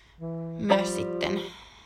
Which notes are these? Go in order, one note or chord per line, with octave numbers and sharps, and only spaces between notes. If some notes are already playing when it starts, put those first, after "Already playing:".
E3
F3 G3 D5 B5